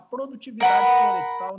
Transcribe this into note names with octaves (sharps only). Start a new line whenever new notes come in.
A#4 F#5 B5